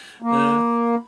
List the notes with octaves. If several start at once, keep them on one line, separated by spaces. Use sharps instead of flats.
A#3